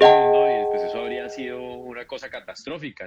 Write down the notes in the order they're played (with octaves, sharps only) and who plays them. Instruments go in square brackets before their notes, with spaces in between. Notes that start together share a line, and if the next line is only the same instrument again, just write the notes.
[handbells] G#4 D#5 F#5 G5 A5